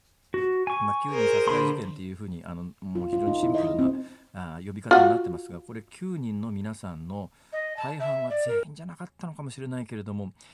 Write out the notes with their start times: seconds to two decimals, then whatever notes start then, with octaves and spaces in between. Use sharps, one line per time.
0.34 F#4
0.67 G#5 C#6
1.11 G#4 A#4 C5
1.48 D3 B5 C6
2.95 F4
3.13 F4
3.27 D#4
3.43 E4
3.55 D#5
3.79 C4
4.91 F4 F#4
7.53 D#5
7.77 A5
8.00 E5
8.30 D5
8.48 A#4